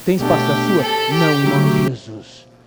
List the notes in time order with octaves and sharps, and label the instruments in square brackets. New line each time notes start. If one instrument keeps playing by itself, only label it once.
[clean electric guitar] B2 A3 D4 A4 [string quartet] G4
[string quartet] A4
G4
[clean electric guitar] D3 F#3 A3 [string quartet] G4